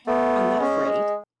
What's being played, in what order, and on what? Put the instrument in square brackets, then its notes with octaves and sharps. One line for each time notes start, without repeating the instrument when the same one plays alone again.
[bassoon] A3 [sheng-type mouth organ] B3
[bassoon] G#3 [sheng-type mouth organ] C#4
[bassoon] G#3